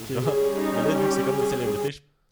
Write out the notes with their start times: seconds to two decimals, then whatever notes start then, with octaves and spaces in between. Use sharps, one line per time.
0.24 G3 C#4 G#4
0.61 D#4
0.96 G4
1.33 G#4